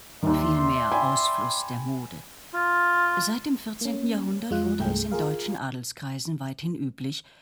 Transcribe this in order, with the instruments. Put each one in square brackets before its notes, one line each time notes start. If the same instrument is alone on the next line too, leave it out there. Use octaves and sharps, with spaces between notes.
[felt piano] D#2 D#3 [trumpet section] D5 E5 C6
[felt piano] G5 G#5 B5
[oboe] F4
[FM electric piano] A#3 C#4
F2 G#3 F4 F#6
C2 G2 A3 G#4 G5
F4 G#4 A#4 F5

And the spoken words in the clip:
Vielmehr Ausfluss der Mode. Seit dem 14. Jahrhundert wurde es in deutschen Adelskreisen weithin üblich,